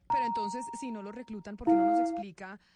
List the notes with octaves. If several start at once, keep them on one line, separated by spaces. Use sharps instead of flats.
A#5
E4 F5